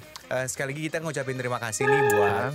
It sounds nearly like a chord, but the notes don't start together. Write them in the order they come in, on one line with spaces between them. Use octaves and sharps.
G#4 A5 G#5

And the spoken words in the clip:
eh, sekali lagi kita ngucapin terima kasih nih buat.